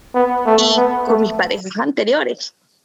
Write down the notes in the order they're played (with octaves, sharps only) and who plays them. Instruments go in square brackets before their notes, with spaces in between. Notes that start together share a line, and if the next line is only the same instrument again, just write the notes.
[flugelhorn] B3
A3
B3
A3